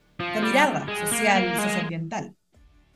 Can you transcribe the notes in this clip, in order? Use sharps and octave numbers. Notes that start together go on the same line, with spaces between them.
F3
G3
G#3
A#3
A#3
G#3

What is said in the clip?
esta mirada social, socioambiental.